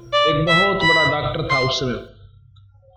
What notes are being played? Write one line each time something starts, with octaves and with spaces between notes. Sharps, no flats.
D5
E5
B5
C6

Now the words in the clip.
एक बहुत बड़ा डॉक्टर था उस समय।